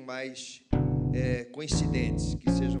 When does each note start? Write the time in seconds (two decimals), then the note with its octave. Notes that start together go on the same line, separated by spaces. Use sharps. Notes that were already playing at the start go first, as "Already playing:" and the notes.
0.73 F#1 B2 D3 B3
1.72 A1 E2 D3
2.47 A#1 F3 C#4